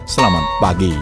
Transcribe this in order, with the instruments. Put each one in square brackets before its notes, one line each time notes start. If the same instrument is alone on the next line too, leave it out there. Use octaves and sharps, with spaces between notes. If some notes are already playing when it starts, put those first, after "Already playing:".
[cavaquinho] C#5 A#5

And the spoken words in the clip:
Selamat pagi.